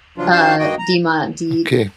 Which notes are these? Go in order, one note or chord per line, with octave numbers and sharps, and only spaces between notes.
C#3 F3 F#3 D4 F4
F3 D4 F#4 F5 A5
G2 A#3 F#4 D#5 G5
A#5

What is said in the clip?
äh, die man, die, okay.